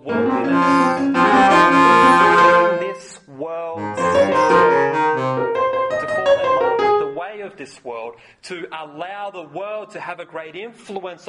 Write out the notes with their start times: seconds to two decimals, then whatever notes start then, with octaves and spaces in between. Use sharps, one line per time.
0.09 G#2 A#3
0.26 A#2 C4
0.44 F3 C#4
0.62 C#4
0.80 C4
0.97 C#4
1.14 F3 C4
1.24 G#3
1.33 G3 C4
1.50 F3 D#4
1.67 F3 C#4
1.85 A#3
2.02 C4
2.21 G#4
2.38 C5
3.74 G#2
3.97 F2 C5
4.14 G2 C#5
4.32 D#3 C5
4.49 F3 A#4
4.68 C#3
4.90 D#3
5.14 C3
5.37 A#4
5.55 C5
5.73 C5
5.90 D#5
6.08 D#5
6.26 C#5
6.44 C5
6.61 A#4
6.79 G#4